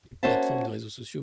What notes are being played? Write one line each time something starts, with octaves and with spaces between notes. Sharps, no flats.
A#3 C#4 F#4 C5 E5 A5